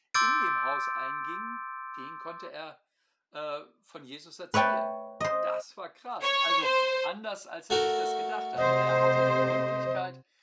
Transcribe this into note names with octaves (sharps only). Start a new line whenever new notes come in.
C6 D6 E6 G6 A6 D7
B4 C#5 E5 G5 A5
C5 D#5
C#5
C5
A3 F#4 A#4
C3 C5 D#5